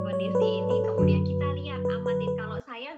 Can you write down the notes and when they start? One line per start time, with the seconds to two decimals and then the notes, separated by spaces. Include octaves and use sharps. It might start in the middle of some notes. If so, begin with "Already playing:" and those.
Already playing: G#2 F#3 C#5 D5
0.13 C#5
0.35 B4
0.41 A4
0.70 B4
0.84 A4
0.98 F#2 D3 F#3 B4
1.85 B4
2.06 B4
2.27 B4